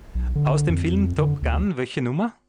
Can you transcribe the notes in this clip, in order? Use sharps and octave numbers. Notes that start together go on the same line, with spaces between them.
B1
D3
F2
D3
D2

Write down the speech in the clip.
Aus dem Film Top Gun, welche Nummer?